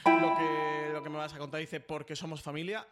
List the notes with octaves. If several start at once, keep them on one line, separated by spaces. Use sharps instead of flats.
E4 G5 B5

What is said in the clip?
lo, que, lo que me vas a contar? Dice, porque somos familia.